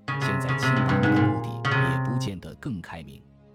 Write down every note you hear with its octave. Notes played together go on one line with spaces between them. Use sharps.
C#3
C3
C#3
C3
G2
G2
G#2
A#2
C#3
C3